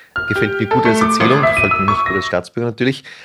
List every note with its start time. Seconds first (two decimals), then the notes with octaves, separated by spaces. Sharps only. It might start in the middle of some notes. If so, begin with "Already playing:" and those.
0.16 F6
0.36 G4
0.71 A4
0.85 A3
1.01 D6
1.20 G#1
1.43 E5
1.57 D#7
1.71 E6
1.88 C#6
2.06 A#6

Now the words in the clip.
gefällt mir gut als Erzählung, gefällt mir nicht gut als Staatsbürger natürlich.